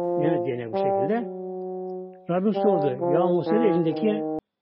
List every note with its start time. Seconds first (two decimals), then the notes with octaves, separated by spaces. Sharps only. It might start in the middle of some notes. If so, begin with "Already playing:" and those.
Already playing: F3
0.73 G3
1.19 F#3
2.54 G3
3.00 F3
3.46 E3
3.90 D#3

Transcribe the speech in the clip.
Yani denek bu şekilde. Rabbim sordu. Ya Musa'nın elindeki